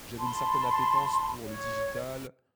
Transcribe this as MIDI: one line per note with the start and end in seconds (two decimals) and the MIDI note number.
0.19 1.30 81
0.19 1.30 83
0.19 1.30 84
1.44 1.97 73